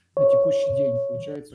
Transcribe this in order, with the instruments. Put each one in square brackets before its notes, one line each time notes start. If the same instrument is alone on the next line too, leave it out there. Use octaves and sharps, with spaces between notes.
[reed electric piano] C#5